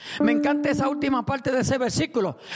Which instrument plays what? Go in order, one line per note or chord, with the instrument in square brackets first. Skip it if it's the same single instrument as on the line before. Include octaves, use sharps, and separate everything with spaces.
[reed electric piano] D4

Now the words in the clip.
Me encanta esa última parte de ese versículo,